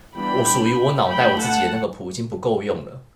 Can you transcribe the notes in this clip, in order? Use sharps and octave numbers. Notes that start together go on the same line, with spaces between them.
E3 G3 B3 D4 G5 B5
E3 A3 D4 G5 B5
F#5 A5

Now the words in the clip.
我属于我脑袋我自己的那个谱已经不够用了。